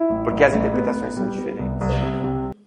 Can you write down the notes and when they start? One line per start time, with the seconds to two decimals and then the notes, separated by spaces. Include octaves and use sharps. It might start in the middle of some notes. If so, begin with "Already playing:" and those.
Already playing: E4
0.10 A1
0.31 A1
0.53 A1
0.74 B3
0.96 B3
1.17 G3
1.38 B3
1.59 C2
1.81 C2
2.02 C3
2.24 C3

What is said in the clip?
Porque as interpretações são diferentes.